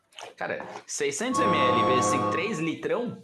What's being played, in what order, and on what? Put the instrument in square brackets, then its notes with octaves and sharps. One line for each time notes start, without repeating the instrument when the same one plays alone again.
[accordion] G#2 B2 F3 [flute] C#6